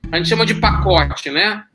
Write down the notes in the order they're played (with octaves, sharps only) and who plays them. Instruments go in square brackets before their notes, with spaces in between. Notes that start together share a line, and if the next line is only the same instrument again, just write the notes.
[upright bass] E3
C#2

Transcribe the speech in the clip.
A gente chama de pacote, né?